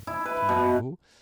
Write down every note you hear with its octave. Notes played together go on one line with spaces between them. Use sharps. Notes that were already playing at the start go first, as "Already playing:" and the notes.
E4
B4
B2